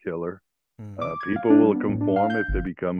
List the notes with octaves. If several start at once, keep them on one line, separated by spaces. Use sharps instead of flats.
D6
G#6
F5
D4
G3
B3
A2
D4
F5
G6
G1